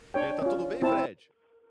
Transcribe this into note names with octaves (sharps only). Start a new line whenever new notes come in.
D4 C#5 G5
C#4 F4
C4 E4 A5